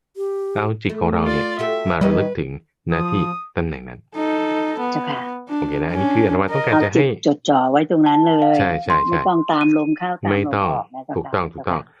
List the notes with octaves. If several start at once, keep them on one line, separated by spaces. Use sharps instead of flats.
G4
A3
F4 D5
F#4 G4 A4 E5
D#3 G3 C#4 D#4 B4
F3 D#6
D#4 A4
B3
D4
C#4 D4
A#4 D#5
A5
F5
C6
D#7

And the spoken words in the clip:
เอาจิตของเราเนี่ยมาระลึกถึงหน้าที่ตำแหน่งนั้นเจ้าค่ะโอเคนะอันนี้คืออนุมาต้องการจะให้จดจ่อไว้ตรงนั้นเลยใช่ใช่ใช่ไม่ต้องตามลมเข้าตามลมออกไม่ต้องถูกต้องถูกต้อง